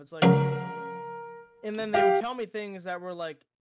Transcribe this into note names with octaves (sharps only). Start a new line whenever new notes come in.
C#2 F#3 A#4 F5
G4 F5